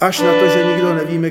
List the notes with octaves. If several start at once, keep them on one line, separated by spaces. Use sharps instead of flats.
D4 B4